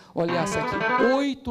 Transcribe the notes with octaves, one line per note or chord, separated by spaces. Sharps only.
B2
G3
A3
B3
G3
A3
B3
C4